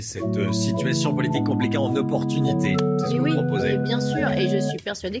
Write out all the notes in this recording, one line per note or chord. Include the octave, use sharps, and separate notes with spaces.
A2 F#3 A3 F#4
E4
C#3 E3 A3 E4
D4
A2 G#3 B3 D4
E4
C#3 G#3 B3
D3 F#3 B3
A4
C#3 E3 B3 G#4
B4
C#3 G#3 B3 B4
B4
D3 G#3 B3 C#5
C#5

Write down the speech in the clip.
cette situation politique compliquée en opportunité. C'est ce que vous proposez. Oui, bien sûr. Et je suis persuadée